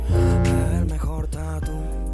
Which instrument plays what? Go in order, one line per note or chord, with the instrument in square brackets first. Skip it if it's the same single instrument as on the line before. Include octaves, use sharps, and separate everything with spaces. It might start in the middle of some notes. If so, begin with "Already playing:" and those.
[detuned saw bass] F2 [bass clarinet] A#2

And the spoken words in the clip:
el mejor tatu,